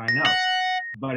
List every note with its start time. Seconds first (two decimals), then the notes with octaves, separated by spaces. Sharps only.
0.08 A#6
0.26 F#5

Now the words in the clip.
I know. But